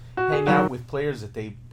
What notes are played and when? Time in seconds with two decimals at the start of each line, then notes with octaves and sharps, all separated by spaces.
0.17 F#4
0.32 G#4
0.47 D#3 F#3 F#4